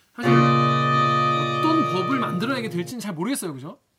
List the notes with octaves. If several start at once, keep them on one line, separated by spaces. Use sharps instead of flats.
A#2 C#3 D5 D#5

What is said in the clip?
사실 뭐 어떤 법을 만들어내게 될지는 잘 모르겠어요, 그죠?